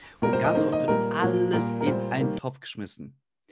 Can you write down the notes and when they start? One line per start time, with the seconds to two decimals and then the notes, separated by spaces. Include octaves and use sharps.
0.22 A#2 G3 A#3 A#4
0.33 C5
0.44 D#5
0.55 D#3 A#3 C5
0.72 D#5
0.88 A#2 G3 A#3 A#4
1.22 A#2 F3 A#3
1.53 A#2 G3 A#3 A#4
1.81 A#4
1.86 A#2 G3 A#3 C5
2.19 D#3 G3 A#3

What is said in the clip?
Und ganz oft wird alles in einen Topf geschmissen.